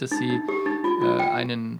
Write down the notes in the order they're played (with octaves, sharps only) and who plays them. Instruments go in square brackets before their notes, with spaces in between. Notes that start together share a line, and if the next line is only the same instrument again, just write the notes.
[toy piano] D#4
D#4
G4
D#4
F4
F4
G5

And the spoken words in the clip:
dass sie einen